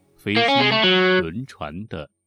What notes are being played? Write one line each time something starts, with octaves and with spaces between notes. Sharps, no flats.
A#3
C#4
G#3
A3
F#3